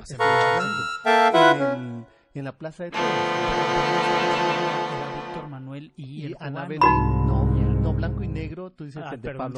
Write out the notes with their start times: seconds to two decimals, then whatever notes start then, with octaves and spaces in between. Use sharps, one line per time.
0.20 A4 B4 F5 A#5 C#6
0.59 E6 F6
1.06 A#3 A4 E5 F5 G5 A5
1.34 E4 F4 B4 E5 F#5
1.59 C#4
2.92 D3 F3 A3 B3
6.81 C2 G#2 D#4 F#4 B5